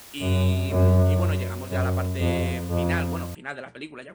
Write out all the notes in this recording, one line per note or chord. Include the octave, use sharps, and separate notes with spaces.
F#2
F#2
F#2
F2
F2